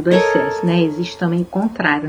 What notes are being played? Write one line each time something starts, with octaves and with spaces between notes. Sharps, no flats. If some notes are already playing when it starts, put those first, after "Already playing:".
A4 A#4 C#5 D#5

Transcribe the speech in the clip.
do excesso, né? Existe também o contrário,